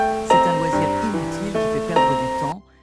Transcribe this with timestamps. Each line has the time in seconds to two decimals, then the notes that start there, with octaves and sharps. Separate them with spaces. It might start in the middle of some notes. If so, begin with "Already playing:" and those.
Already playing: A3 G5
0.30 C4 A#5
0.72 G2
1.14 E3
1.55 A3
1.96 C4 A#5